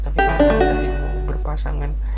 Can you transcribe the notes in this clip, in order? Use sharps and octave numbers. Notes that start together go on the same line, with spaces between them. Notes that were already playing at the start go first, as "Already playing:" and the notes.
G4
E3
D4
A3
F#4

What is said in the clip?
Tapi kalau lo udah yang mau berpasangan